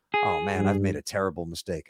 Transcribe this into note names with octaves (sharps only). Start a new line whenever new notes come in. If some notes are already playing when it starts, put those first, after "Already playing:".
G#4
G2